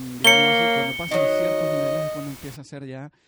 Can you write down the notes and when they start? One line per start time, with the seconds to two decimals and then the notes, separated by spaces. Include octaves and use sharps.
0.24 A#3 C#5 C#7 G7
1.11 D#3 F#3 D#5